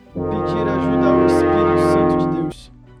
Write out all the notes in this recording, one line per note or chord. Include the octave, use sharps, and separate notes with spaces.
F2 D#3